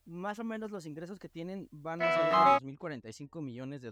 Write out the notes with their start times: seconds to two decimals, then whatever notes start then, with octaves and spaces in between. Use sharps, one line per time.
2.00 B3 E4 E5
2.16 E3
2.31 F#2 F#3 G#5 C6 D#6 E6
2.45 C#4